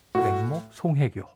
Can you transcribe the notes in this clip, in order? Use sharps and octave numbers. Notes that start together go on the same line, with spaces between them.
A2 F#4